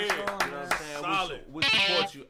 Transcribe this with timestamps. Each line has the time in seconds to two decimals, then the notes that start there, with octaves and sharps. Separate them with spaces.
1.63 C#4
1.68 A4
1.73 A3
1.79 G3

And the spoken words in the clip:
You know what I'm saying? We, Solid. su- we support you.